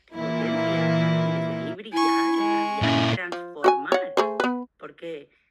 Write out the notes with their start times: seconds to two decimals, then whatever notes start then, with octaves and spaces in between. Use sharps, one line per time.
0.15 A#2 E3 A#3 E4
1.92 E4 G#5 C#6
2.35 G#3 C#6
2.82 A#2 C#4 E4
3.32 F3
3.64 F#4 F#5 G#5
3.92 C#5 F#5
4.17 A3 G#4 C5
4.40 B3 B4